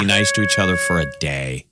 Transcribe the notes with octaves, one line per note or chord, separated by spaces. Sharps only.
C#5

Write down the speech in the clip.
be nice to each other for a day.